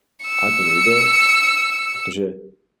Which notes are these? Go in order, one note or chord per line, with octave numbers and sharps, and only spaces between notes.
E6 C#7